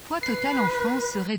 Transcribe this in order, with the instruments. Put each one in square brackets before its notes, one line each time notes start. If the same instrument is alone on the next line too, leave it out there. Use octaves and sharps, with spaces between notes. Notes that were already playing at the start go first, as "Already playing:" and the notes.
[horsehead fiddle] B4 [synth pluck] C7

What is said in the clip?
poids total en France serait